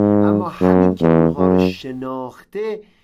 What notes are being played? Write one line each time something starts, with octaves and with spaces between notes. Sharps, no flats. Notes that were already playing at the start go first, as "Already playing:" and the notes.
Already playing: G#2
F#2
E2
F#2